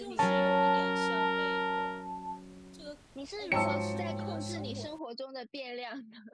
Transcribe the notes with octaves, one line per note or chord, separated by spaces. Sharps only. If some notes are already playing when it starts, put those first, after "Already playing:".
F#3 C#4 A#4 A5
E2 G#2 F3 F#3 G5 A5 E6 C#7